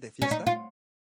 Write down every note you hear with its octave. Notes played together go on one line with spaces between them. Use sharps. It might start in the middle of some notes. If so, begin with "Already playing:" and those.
C#4
D#4
F4